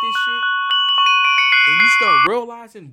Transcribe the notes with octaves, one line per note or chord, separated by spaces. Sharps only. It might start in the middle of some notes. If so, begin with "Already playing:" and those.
Already playing: C#6 F#7
F#6
F#6
F#6 F#7
F#7
C#6
D#7
C#6 D7
C#7
F#6 C7
C7
F#6 C7
D6